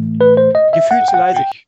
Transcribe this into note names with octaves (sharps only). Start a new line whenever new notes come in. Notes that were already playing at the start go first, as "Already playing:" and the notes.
Already playing: A2 E3 A3
B4
C5
D#5
E5
F#5
G5
F#5
G5